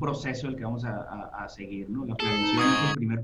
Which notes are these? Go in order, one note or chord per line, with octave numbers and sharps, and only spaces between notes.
G#4 A4
D#4
G#2 C#6 D#6 G#6
C#6